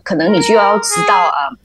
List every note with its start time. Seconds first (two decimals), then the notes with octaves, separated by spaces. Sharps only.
0.27 A#4
0.91 G#4